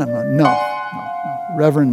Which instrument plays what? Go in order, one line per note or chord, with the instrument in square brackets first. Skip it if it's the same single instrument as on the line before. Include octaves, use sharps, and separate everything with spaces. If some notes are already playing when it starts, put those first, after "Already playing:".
[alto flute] D5
[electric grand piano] F#5 C6 [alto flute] G#5
[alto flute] F5